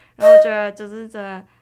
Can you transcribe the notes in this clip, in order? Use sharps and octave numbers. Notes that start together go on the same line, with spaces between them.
D#5